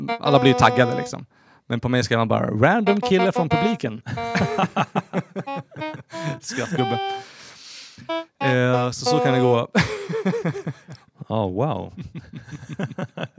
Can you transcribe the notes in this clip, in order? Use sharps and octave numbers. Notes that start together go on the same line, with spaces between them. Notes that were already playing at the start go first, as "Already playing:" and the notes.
A#3
B3
A#3
B3
A#3
B3
A#3
A#3
C#4
D#4
E4
G4
E4
C#4
B3
B3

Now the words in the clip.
alla blir ju taggade liksom. Men på mig skrev han bara “random kille från publiken”. Skrattgubbe. Eh, så så kan det gå. Ja, wow.